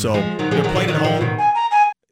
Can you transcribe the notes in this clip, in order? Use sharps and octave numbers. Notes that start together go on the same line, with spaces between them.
F3 G#3
D#3 F#3
F3 G#3
D#3 F#3
D3 F3
D#3 F#3
D3 F3
B2 D#3
G#5
A#5
G#5